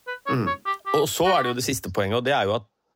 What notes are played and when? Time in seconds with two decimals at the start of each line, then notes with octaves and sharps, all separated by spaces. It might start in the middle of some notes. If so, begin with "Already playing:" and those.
0.07 B4
0.26 C#5
0.47 C#5
0.66 G4
0.86 G4
1.25 F#4
1.34 G4
1.44 F#4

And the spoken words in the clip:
Mm. Og så er det jo det siste poenget, og det er jo at